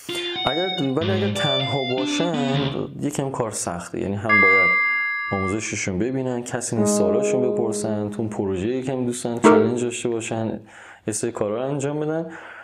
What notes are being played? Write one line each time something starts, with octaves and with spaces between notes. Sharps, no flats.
F4
F#5
G#2
D5
F5
D4
B3
D2
D6 G#6 C7
G#3 D#4
A3 D#4 G4 A4 A#4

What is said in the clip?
اگر ولی اگر تنها باشن یکم کار سخته. یعنی هم باید آموزششون ببینن کسی نیست سوالاشون بپرسن تو پروژه یکم دوستن چلنج داشته باشن سری کارا رو انجام بدن.